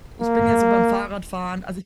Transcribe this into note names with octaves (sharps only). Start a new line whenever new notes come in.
A#3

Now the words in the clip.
ich bin ja so beim Fahrradfahren, also ich